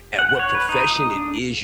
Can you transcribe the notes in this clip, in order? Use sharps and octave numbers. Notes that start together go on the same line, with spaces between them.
F#5
C#5
B4
D#4
D#6
D4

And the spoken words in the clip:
at what profession it is